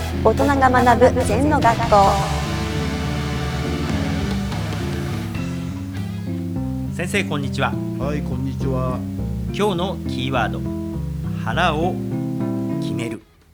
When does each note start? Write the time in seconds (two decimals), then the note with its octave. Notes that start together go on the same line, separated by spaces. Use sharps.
0.12 C3 G3 C#4 F4
0.41 A#2 G#3 C#4 E4
0.70 A#2 G3 C4 F4
1.00 G2 F3 C4 F4
1.29 G#2 E3 G#3 E4
1.58 C#3 G3 C#4 E4
1.87 C#2 C3 G3
2.16 C#2 C#3 E3
2.46 G2 F3 G#3 E4
2.75 F2 E3 G3 C4
3.05 C3 E3 G#3
3.33 C2 C3 F3
3.63 E2 E3 A#3 C#4 F4
3.92 F2 E3 G#3 C#4
4.22 C2 A#2 G3
4.51 G#2 E3 A#3
4.80 E2 C#3 G3 C#4 F4
5.09 G#2 F3 A#3 E4
5.38 C3 F3 C4
5.68 G2 G3 C#4
5.97 G#2 F3 G#3
6.26 G2 F3 C4 E4
6.56 C#2 C3 G3 C4
6.85 F2 C#3 G3
7.13 G#2 G3 C#4
7.43 F2 C3 G3
7.73 A#2 F3 G#3 E4
8.02 C#2 C#3 F3 A#3 F4
8.31 E2 C3 G3
8.60 C2 C3 F3 C4
8.90 G2 G3 C#4
9.19 C2 A#2 F3 G#3
9.48 C#3 G3 A#3 F4
9.77 E2 E3 G#3 E4
10.06 F2 C3 G3 C4 E4
10.35 C#2 C3 F3 G#3 E4
10.65 F2 E3 G#3 E4
10.94 C#2 C#3 E3
11.24 G#2 E3 G3
11.52 C2 C3 G3
11.82 A#2 G3 C4 F4
12.11 C3 E3 G#3 C4 E4
12.40 A#2 G3 C4 E4
12.69 C#3 F3 A#3 C#4 E4
12.99 E4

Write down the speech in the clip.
大人が学ぶ全の学校先生こんにちははい、こんにちは。今日のキーワード腹を決める